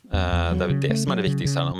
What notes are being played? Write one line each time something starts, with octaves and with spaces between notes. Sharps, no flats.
E2
E2
F#3
C#3
A3
F#3
C#3
C#3